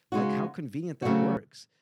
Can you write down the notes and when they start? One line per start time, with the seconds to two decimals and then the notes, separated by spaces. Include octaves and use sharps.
0.12 C#3 G#3 D#4 F#4
1.02 C#3 F#3 A3 C4 F#4